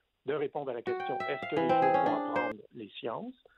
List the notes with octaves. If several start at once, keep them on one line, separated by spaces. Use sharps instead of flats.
F#4
G5
E5
F5
E3
C4
G#4
C#4
D4
C5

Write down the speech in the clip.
de répondre à la question est-ce que les jeux font apprendre les sciences